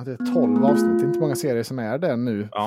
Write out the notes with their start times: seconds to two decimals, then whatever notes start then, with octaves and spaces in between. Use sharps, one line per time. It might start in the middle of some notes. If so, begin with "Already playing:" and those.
0.20 B3
0.32 B3
0.44 G#4
0.56 A3
0.68 F4